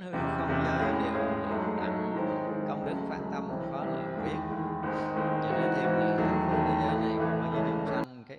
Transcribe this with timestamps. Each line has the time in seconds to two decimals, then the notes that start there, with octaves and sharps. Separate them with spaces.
0.13 F#1 E2 C3
0.47 F#1 E2 C3
0.80 A2 G#3 C#4 G#4
1.14 A2 G#3 C#4 G#4
1.47 G#2 F#3 A3
1.81 G#2 F#3 A3
2.14 G#2 D#3 G#3 C4
2.48 G#2 D#3 G#3 C4
2.81 C#2 C#3 F#3 A3
3.14 C#2 C#3 F#3 A3
3.48 C2 C3 E3 C4
3.82 C2 C3 E3 C4
4.15 E2 D#3 G#3
4.50 E2 D#3 G#3
4.83 G#1 G#2 D#3 G#3 C4
5.16 G#1 G#2 D#3 G#3 C4
5.50 G#2 E3 C4 F#4
5.83 G#2 E3 C4 F#4
6.17 E2 D#3 F#3 A3
6.51 E2 D#3 F#3 A3
6.84 A2 E3 A3
7.17 A2 E3 A3
7.52 C#2 C#3 E3 A3 C#4
7.86 C#3 E3 A3 C#4